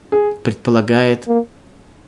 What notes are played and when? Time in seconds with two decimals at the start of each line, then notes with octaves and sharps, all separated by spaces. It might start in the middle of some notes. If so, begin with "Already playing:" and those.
0.12 G#4
1.27 A#3